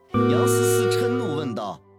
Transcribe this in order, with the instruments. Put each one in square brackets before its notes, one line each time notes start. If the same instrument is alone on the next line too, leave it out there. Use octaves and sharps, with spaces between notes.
[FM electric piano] A2 B3 D6 [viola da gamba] F#4 [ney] A#4